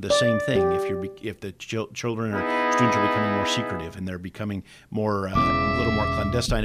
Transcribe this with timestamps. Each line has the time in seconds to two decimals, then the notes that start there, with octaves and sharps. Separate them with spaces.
0.10 D5
0.55 G4
2.33 B3 D#4 E4 G#4
5.35 E1 E2 C#3 E5 D6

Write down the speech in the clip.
the same thing. If you're if the ch- children or students are becoming more secretive and they're becoming more uh, a little more clandestine